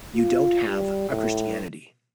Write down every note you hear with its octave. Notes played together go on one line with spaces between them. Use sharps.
F4
G3
A2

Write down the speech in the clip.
You don't have a Christianity.